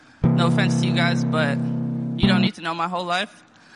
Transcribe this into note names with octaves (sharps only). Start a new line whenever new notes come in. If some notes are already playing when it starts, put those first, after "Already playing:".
C3 E3 A#3
C3 G3 A#3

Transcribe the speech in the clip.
no offense to you guys, but you don't need to know my whole life.